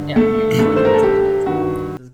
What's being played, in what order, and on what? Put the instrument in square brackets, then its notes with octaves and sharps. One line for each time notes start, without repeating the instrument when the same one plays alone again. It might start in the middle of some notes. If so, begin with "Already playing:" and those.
Already playing: [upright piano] G2 D3
A3 A4
G2 D#3 A3 A4
C5
A#4
A4
G4
G2 D#3 F#4